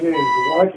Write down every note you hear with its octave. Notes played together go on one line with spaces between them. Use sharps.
B5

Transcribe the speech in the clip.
is, what